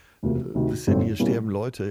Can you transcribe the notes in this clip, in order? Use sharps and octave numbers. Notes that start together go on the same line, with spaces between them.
E1 D2 C3 F3 A#3
D2 C3 D#3
G#1 F#2 D3 G3 C4
B2 G3 A#3 C#4 E4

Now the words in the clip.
äh, bis hin hier sterben Leute.